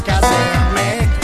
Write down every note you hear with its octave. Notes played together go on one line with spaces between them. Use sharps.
B3